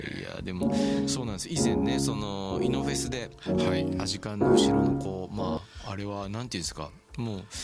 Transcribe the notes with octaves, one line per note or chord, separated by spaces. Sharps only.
D#2 C#3 G#3 C#4
C#2 C#3 G#3
C#2 C#3 A#3 F#4
F#2 D#3 A#3 C#4
C#2 C#3 A#3 D#4 F#4
D#3 A#3 C#4